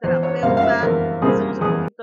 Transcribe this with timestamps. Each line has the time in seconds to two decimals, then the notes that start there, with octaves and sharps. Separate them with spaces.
0.03 E2 C5
0.23 C#5
0.43 C3 G3 A#3 F5
0.57 F5
0.63 E5
0.83 E2 A#4
1.22 C3 G3 A#3 G#4
1.61 E2 G#4